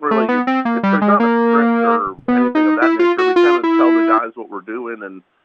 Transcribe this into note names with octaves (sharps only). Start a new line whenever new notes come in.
A3
B3
C4
A#3
G3
G#3
A#3
B3
D#4
E4
F4
F#4
F4
E4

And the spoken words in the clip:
really. It, there's not a script or anything of that nature. We kind of tell the guys what we're doing and